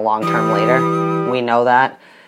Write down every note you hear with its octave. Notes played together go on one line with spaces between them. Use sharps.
E3 G3 D#6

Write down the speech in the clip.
long term later. We know that.